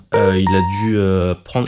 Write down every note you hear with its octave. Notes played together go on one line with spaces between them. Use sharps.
A#4
A#5